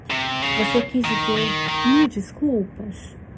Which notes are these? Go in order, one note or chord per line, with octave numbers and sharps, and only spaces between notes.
C3
C#3
D#3
D#3
D#3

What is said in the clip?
Você quis dizer mil desculpas?